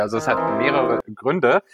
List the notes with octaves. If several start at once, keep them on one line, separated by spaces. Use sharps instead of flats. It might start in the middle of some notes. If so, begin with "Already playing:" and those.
D#3
C4
E3
C3